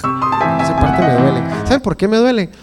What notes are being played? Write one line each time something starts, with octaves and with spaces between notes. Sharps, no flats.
C3 C#6 E6
C6 D#6
A5
E3 C4 E5 G#5
E5 G#5
C3 G#5
F#5
E5
D#5 F#5
E3 C4
G#2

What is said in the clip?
Esa parte me duele. ¿Saben por qué me duele?